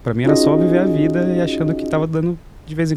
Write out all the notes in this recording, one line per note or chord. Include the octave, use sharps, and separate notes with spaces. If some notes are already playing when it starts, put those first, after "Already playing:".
C#4 D#4 F4 F#4 G#4 D#5